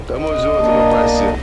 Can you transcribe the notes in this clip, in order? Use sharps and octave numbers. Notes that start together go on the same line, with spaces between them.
D#5
A#3 D4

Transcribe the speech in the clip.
Tamo junto, meu parceiro.